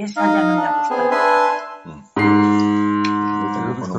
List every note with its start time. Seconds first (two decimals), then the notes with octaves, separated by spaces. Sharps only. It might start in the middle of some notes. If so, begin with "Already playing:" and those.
0.17 D#4 F5
0.57 D4
0.90 B3 C4 G#4
1.11 D4 B4 E5 G#5 C6
2.16 G#2 C7